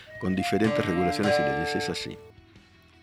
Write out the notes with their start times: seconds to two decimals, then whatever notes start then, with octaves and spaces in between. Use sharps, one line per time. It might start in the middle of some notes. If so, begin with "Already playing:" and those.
0.06 D#5
0.36 F5
0.64 D3 D5
0.79 D#5
0.94 F5
1.23 D3 D5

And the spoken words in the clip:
con diferentes regulaciones y leyes, es así.